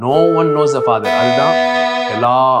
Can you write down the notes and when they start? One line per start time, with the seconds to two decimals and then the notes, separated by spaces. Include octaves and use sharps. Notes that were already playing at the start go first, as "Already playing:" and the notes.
0.10 A4
1.05 B3 E5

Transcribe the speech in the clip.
No one knows a father அதுதான் எல்லா